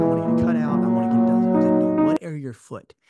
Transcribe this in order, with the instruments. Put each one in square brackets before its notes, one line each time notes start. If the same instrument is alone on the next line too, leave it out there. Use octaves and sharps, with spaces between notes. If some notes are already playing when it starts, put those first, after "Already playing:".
Already playing: [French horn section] E3 [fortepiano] G#3
[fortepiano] A#2
[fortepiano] A#2 [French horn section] F#3
[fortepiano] A#2
D#4
D#4